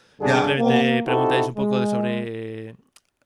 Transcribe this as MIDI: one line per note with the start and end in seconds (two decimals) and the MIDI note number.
0.21 0.51 32
0.21 0.51 43
0.21 0.51 50
0.21 0.51 55
0.21 0.51 62
0.21 0.51 68
0.58 1.00 58
1.06 1.45 60
1.06 1.45 63
1.06 1.45 64
1.06 1.45 66
1.06 1.45 67
1.06 1.45 69
1.57 2.20 56